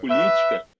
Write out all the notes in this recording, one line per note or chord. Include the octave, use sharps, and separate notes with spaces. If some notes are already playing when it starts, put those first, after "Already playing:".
A3 F#4 B4 E5